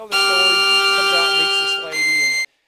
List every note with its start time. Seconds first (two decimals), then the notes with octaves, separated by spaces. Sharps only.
0.12 G4 F6
1.92 C7